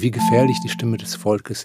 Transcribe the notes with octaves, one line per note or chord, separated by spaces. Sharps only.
F3 A3 A5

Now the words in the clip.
wie gefährlich die Stimme des Volkes